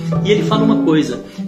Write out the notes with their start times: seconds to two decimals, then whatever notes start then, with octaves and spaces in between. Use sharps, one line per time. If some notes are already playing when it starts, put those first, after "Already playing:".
Already playing: E3
0.15 D3
0.53 F3 C#4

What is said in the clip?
E ele fala uma coisa: